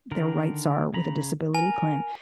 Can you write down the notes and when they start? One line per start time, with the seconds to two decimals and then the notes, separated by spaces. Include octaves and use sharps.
0.11 D3 D#3 A#4
0.94 C#3 A#5 B5
1.55 A#4 G#5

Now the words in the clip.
their rights are with a disability claim.